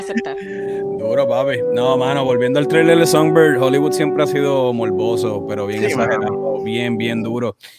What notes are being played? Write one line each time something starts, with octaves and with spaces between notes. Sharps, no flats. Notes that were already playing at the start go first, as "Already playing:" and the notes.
Already playing: G4
B2 F#3 A3 D4 G4
C#5
C#3 E3 B3 D4 B4
A2 F#3 A3 C#4 F#4
C#3 G3 D4
C#3 E3 A3 C#4 F#4
G4
D3 G3 B3 D4
C#3 E3 G3 D4